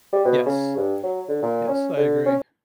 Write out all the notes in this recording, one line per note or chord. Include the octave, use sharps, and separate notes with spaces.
G3
B2
C#3
G2
F#3
D3
A#2
C#4
D3
C#4